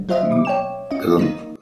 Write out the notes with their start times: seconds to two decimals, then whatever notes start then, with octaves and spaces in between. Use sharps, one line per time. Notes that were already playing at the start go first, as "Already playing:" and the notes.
0.09 F#3 F4 C5 D#5 E5
0.30 B2 D6
0.45 C#5 G5 E7
0.91 C#4 D#5
1.17 D#3 A#3 D#4